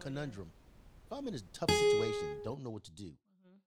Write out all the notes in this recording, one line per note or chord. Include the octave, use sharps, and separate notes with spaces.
G#4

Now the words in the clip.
conundrum. If I'm in a tough situation, don't know what to do, Mhm.